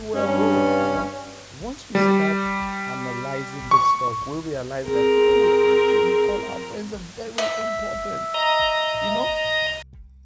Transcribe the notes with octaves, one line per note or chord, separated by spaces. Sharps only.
G2 C#4
G3
C#6
C4 G#4 A#4
E5
D#5 A#5